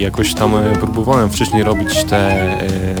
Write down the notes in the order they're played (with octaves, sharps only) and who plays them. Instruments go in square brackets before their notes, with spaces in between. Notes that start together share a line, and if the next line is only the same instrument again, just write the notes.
[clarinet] B3 [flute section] D#4
[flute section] E4
F#4
G#4
A4
[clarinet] A3 [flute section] E5
[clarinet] G#3
[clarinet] C#4 [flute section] A5
[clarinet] E4 [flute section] G#5
[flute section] F#5
[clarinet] D#4 [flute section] E5
[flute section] C#5
[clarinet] D#4 [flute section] D#5
[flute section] F#5
[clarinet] E4
[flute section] G#5
[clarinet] F#4 [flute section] F#5
[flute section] G#5